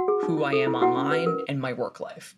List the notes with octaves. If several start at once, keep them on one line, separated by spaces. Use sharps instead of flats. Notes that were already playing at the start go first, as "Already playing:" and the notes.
Already playing: F#4 F#5
G#4
D#4
E4
A4
E4
E4 F#4 F#5
C#4
B4
A#4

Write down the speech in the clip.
who I am online and my work life.